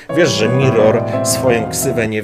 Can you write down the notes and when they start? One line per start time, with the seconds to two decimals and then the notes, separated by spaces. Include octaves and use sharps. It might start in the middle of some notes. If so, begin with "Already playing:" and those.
0.09 E3 C#5
0.26 G3
0.44 B3 C#5
0.61 A2
0.79 B2 D5
0.96 G#3
1.13 C4 E5
1.30 E2
1.47 D#3 F5
1.65 F#3
1.82 B3 E5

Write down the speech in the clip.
Wiesz, że Mirror swoją ksywę nie